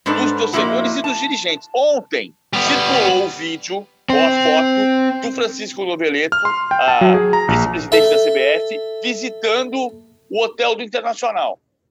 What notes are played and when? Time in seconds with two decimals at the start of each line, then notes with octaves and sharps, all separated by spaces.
0.06 G#2 G3 D4 A4 B4
0.53 F2 A#2 D3 A#3 E4 F#4
1.04 A5
2.53 G3 B3
4.10 C4
6.32 F6
6.45 C6
6.71 G5
6.88 A5
7.01 F#3
7.14 G#4
7.33 A#5
7.48 A#1
7.92 A4 E5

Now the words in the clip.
dos torcedores e dos dirigentes. Ontem circulou o vídeo ou a foto do Francisco Noveleto, vice-presidente da CBF, visitando o hotel do Internacional.